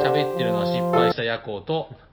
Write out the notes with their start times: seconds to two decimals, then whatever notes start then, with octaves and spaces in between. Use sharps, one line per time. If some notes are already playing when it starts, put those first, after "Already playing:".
Already playing: D3 G4 C5
0.35 F3
0.93 F4 A4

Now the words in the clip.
喋ってるのは失敗した夜行と、